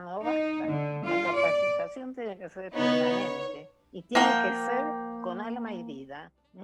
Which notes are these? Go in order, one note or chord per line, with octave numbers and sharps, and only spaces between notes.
D#4
D3
F4
D5
C#3 B3 D#4 E4 B4 C#5
C#5
F3 A#3 A#4 F#5 G5